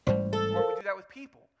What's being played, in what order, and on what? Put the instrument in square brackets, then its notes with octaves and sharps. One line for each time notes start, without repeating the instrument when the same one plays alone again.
[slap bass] A1 G#2 G3 [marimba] C5 D5
[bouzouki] A4
[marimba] A#4 C5 F5